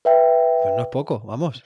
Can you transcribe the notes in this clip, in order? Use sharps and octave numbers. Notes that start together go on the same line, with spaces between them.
B4 E5 G5